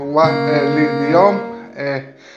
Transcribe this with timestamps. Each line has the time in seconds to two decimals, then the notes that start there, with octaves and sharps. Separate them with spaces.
0.24 C#3 A#3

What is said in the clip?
el, eh, idioma, eh,